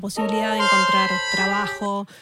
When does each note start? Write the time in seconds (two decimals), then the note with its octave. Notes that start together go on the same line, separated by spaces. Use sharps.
0.17 A4 A#4 C#5 D#5
0.59 C5 F5 C6
0.97 B5
1.38 G4 G#4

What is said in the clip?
posibilidad de encontrar trabajo,